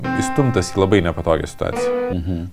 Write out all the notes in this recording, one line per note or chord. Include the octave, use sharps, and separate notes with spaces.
C4
A#3
B3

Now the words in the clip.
įstumtas į labai nepatogią situaciją. Mhm.